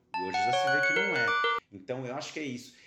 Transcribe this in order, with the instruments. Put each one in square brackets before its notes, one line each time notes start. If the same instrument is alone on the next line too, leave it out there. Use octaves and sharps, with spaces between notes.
[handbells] A5
F#5
C#5
F#6
C#7
A#4
F#6
D6
A#4